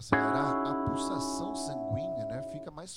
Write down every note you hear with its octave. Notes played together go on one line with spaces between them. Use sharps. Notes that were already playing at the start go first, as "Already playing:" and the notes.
C#4 D#4 E4 F#4 G#4 C#5